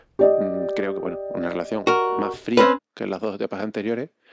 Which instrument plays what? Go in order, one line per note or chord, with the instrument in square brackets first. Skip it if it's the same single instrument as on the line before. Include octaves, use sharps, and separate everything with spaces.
[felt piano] G4 D5 D#5
[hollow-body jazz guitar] F#4 A#4
C4 C#4 B4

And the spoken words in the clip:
mm, creo que, bueno, una relación más fría que las dos etapas anteriores,